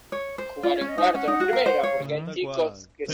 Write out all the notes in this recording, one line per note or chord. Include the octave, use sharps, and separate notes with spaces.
C#5
C5
F4 F5
C#4 C#5
D#5
D#4 F#5
C#4 F#5
D#4 F#5
F#4
A#4 F5
C5 F#5
C#5 F5